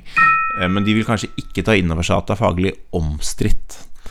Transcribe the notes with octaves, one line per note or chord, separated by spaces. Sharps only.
E6 A#6 D#7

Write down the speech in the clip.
Eh, men de vil kanskje ikke ta inn over seg at det er faglig omstridt.